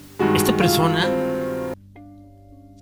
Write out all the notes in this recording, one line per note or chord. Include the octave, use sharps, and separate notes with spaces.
G2 D#3 G#3 F#4
F4
C4